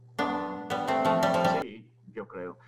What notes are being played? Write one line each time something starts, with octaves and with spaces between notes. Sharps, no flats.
B3 D4
G3 B3
A3 C4
F3 A3
G3
F3
G3